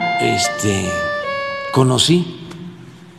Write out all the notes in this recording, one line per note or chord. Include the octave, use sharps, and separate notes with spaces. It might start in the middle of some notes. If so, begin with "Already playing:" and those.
Already playing: F5
D5
D5
C#5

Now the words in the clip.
este, conocí